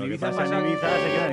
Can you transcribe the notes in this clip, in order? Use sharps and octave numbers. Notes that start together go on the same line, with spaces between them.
F#3 D5
D2 G4 C#5